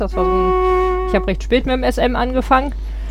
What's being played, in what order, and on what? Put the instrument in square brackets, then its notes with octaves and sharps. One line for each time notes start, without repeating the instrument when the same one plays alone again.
[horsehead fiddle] F#4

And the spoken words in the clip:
Das war so ein. Ich habe recht spät mit dem SM angefangen.